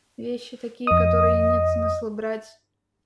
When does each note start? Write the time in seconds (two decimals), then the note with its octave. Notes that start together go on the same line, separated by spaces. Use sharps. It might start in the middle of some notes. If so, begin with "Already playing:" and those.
0.87 F2 D#5 D#6